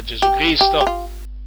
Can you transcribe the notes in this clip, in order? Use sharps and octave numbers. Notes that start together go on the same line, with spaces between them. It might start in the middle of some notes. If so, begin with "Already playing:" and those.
G4
G4
G4
F4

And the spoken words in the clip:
Gesù Cristo.